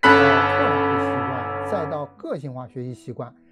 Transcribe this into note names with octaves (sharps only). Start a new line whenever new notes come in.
G1 C#4 A4 B5 F#6 B6